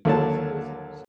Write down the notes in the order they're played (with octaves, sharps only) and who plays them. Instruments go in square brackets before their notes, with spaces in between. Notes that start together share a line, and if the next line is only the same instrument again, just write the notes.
[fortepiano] D#2 D3 F#3 A5